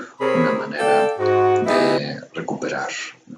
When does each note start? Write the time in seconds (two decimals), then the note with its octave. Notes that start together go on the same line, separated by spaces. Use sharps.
0.20 C3 C4 G#4 A#4 C#5 B5
0.78 A4 D5 F5 G5
1.18 G#2 F#4
1.66 B3 D#4 E4 G4 G#4 B4